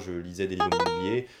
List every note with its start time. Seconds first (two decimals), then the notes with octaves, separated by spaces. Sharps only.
0.60 G#4
0.72 A#4
0.80 B4
0.86 A#4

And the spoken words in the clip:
je lisais des livres immobiliers.